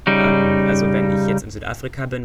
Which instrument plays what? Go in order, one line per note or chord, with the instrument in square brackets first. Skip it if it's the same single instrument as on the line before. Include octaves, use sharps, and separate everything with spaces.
[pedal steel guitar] C#3 G3 D#4